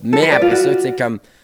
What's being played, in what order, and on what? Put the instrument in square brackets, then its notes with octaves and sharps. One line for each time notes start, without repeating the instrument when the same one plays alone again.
[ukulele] A4
B4
D5
F4
F#4